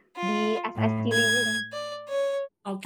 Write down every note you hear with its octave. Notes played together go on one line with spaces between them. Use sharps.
F4
A2
G#6
D5
C#5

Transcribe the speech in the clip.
di SS Ciliwung. Oke.